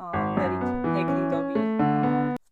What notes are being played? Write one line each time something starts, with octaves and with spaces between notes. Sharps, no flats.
G#1
F#2
B3
E3
C#4
C#4
A3
D3
B3